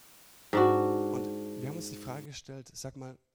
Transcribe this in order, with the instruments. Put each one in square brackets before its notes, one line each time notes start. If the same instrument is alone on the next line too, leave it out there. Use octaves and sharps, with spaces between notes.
[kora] G#2 D4 F#4